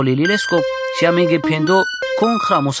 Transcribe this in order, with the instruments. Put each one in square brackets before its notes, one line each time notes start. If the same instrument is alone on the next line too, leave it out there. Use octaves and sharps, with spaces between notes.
[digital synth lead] G6
C5
D#4
F#6
C5
D#6